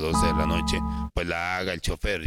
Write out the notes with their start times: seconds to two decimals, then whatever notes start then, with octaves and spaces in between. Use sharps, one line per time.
0.12 C#2 F3 A3 G#5 B5 D#6